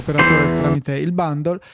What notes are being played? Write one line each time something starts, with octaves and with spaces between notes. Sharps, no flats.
E2 C3 E3 C5